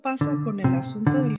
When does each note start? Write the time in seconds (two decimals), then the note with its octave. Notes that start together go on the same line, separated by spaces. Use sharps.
0.21 D3
0.64 C3
1.07 D3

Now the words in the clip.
pasa con el asunto del